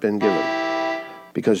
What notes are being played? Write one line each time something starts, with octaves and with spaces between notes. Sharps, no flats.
E4 G4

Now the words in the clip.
been given because